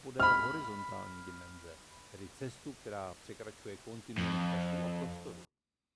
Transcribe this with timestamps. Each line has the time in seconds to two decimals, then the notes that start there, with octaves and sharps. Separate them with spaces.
0.20 B5 F6
4.18 F2